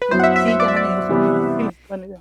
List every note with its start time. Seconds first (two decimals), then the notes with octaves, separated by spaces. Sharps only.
0.02 B4
0.11 F#2 F#3 B3 E4 C5
0.20 F#5
0.24 E5
0.36 E5
0.48 E5
0.60 D5
0.68 E5
0.76 D5
1.09 C3 E3 G3 B3